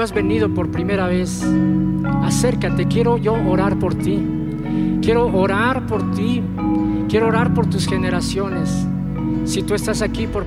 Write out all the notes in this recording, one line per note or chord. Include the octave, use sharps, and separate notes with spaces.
F#2 F3 B3 D#4
B2 F#3 B3
C#3 F#3 B3 D#4
C#3 G#3 C#4
C#3 F#3 C#4
C#3 F3 G#3 B3 D#4
D#3 A#3 D#4
C#3 F#3 A#3 D#4
B2 A#3 C#4
B2 F#3 C#4
B2 G#3 B3 D#4
F#2 D#3 F#3 C#4
B2 A#3 C#4
C#3 F#3 C#4
B2 A#3 D#4
B2 A#3 C#4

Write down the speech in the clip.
has venido por primera vez, acércate, quiero yo orar por ti. Quiero orar por ti, quiero orar por tus generaciones. Si tú estás aquí por